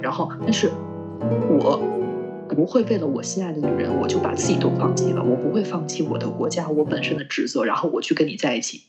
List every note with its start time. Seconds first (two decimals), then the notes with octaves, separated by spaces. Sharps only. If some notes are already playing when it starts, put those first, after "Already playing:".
Already playing: C3 E3 G#3 E4
0.39 G2 E3 G#3
1.20 A#2 F#3 A3 D4
1.31 A#4
1.41 A4 B4
1.60 G#4 A#4
1.81 F#4 G#4
2.01 E3 G3 B3 E4 F#4
2.82 A#2 F3 A#3
3.62 F#2 D3 G3 B3 D4 F4 G4
3.90 F#4 G#4
4.16 F4 G4
4.38 F#4
4.43 C3 F3 G#3 C#4 E4 F4
4.64 F4
4.84 F#4
4.96 F#4
5.04 F4
5.24 D3 F#3 B3 F#4
6.05 A#2 F3 A3 D4
6.85 F2 C#3 F#3 B3 D#4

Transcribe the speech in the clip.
然后，但是我不会为了我心爱的女人，我就把自己都放弃了。我不会放弃我的国家，我本身的职责，然后我去跟你在一起。